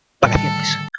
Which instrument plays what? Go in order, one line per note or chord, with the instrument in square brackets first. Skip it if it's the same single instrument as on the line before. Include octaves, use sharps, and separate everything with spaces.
[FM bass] A2 [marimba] D3 D#3 G3 [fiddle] A4